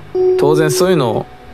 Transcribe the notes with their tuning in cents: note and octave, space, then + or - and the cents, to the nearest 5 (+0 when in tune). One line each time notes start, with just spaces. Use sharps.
F#4 -5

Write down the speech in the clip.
当然そういうの